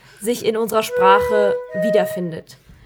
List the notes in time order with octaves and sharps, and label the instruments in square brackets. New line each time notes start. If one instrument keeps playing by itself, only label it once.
[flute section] B4
D#5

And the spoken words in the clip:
sich in unserer Sprache wiederfindet.